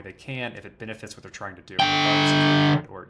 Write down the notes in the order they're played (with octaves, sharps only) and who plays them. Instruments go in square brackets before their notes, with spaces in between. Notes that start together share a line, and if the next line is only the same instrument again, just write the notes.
[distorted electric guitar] D3 G5